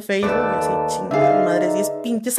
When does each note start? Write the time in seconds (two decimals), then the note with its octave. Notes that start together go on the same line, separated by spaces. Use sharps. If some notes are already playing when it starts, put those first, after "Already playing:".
0.23 D#2 A3 A4 B4 D5 D6
1.11 D3 D#4 G#4 E5 F5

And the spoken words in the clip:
Facebook. Y así, chingas madres, 10 pinches